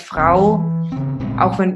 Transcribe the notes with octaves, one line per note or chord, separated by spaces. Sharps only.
F#1 F2 C#3 C4
E3
C#3 C4
A#2 G3 G#3 C4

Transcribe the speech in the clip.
Frau, auch wenn